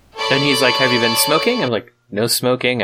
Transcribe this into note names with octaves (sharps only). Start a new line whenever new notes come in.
A4 C#5 D5 A5 B5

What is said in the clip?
And he's like, Have you been smoking? I'm like, No smoking.